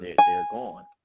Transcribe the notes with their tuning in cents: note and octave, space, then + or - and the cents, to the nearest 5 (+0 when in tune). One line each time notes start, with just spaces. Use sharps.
G#5 -10